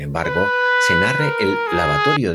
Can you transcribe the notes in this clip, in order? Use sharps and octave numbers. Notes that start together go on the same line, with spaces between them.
B4
A#4
G#4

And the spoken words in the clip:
embargo se narre el lavatorio